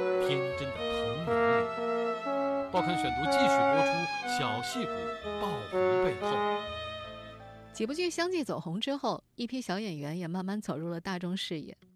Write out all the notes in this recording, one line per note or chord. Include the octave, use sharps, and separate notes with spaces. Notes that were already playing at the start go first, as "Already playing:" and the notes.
Already playing: F#3 B4
C#5
A#3 D#5
A#3 E5
A#3
C#4
D#4 F#5
C#4
G#5
B3 F#5
A#3 E5
G#3 D#5
F#3 C#5
G#3 D#5